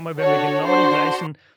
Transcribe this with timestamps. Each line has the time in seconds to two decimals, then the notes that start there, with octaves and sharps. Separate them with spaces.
0.18 D4 F#4 A4 C#5
0.65 D4 F#4 A4 C5